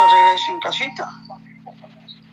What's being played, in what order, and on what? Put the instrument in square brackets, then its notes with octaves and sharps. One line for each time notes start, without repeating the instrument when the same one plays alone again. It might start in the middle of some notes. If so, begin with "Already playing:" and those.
Already playing: [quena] A#5